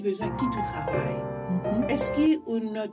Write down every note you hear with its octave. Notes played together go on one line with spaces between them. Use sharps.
C2 A#2 F3 A#5
C6
G#5
F5
C5
D2 C3 G3 A#3 D5
C2 A#2 G3 D#5
D5
C5